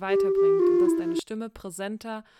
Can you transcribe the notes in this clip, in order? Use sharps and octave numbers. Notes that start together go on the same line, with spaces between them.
G4
G4
F4
E4